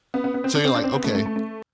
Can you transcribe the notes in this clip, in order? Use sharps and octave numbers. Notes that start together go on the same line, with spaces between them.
B3
B3
B3
C4
D4
C4
D4
C4
B3
A3
A3
A3
A3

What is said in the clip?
So you're like, okay,